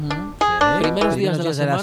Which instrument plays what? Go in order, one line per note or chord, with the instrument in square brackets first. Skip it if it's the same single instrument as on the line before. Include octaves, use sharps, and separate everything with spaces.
[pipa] D4
G#4
D4
B2
E3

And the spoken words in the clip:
Sí. Primeros días de la semana.